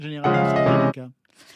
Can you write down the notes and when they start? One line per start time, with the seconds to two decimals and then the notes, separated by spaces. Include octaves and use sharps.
0.24 C#3 F3 G#3 C#4 F#5
0.34 F5
0.45 E5
0.56 D#5
0.66 C3 E3 G#3 C#4